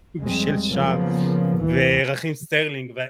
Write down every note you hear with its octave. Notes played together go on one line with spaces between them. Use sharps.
F2 G3 G#3 C4
C#3 F3 F#3 A#3 B3
D#2 E3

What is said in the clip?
בישל שער ורחים סטרלינג